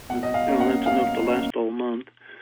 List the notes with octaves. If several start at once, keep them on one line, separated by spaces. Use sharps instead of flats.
B2 F#5
D#5
F5
A#3 C#4
F#5
B2 F5
A#3 C#4